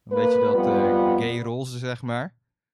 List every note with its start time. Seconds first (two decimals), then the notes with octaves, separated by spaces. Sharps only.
0.12 A#3 B4
0.53 F2 G3 B3 F4 B4